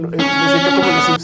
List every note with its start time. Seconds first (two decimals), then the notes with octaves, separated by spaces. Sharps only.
0.20 C#4
0.83 B3